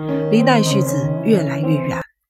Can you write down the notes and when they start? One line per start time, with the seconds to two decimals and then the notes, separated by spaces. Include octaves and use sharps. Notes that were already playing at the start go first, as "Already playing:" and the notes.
Already playing: D#3
0.09 C#4
0.39 C4
0.66 D#3
0.71 C#3 C#4
0.86 C#4
1.02 D#3
1.16 E3
1.27 D#3
1.33 C#4
1.38 E3
1.63 C4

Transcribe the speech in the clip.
离奈绪子越来越远。